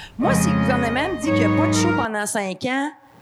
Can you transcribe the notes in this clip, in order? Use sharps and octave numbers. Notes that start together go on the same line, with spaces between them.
F2 C#3 G#3 D#5
G#2 F#3 B3 D#4 C#5
A#4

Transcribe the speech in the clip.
Moi, si le gouvernement me dit qu'il n'y a pas de show pendant cinq ans,